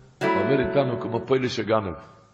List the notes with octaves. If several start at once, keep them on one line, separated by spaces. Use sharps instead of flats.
F#3 G3 A3 E4